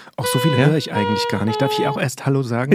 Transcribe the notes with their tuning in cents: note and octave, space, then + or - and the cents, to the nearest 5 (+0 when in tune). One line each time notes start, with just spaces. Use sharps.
B4 +10
A#4 +40
G#4 +45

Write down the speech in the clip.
Auch so viel Ja? höre ich eigentlich gar nicht. Darf ich auch erst Hallo sagen?